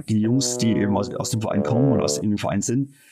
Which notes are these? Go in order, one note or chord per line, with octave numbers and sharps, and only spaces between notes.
B2
D2